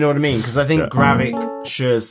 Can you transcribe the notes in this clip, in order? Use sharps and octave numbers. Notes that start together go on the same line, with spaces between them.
A#1 F#2 F#3 A#3
C#4 A4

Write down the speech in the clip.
know what I mean? Because I think Yeah. Gravik shares